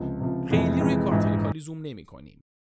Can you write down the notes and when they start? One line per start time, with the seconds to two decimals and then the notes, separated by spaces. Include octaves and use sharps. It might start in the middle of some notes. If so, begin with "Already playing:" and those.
Already playing: C#2 C3 F3
0.20 C#2 C3 F3
0.51 F1 F2 E3 G#3
0.80 F1 F2 E3 G#3
1.11 A#1 G#2 E3